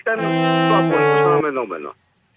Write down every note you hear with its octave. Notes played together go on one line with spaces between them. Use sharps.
E3 C4
D3 C#4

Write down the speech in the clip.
ήταν το απολύτως αναμενόμενο.